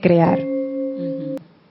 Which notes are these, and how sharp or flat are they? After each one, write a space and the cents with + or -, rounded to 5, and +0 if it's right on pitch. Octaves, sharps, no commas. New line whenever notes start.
C#4 +0 C5 +10